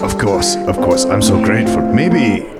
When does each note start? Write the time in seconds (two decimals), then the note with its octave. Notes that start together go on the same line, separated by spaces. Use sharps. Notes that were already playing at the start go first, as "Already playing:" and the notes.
Already playing: G3 A4
0.33 F4
0.78 C4
1.22 A2
1.65 F4
2.10 A#3